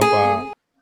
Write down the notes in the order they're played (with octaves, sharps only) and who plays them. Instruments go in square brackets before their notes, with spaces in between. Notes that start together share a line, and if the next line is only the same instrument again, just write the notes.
[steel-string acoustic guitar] G#4